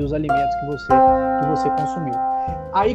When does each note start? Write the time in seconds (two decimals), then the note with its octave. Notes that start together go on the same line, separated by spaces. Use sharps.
0.29 F5
0.90 C4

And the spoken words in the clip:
os alimentos que você, que você consumiu. Aí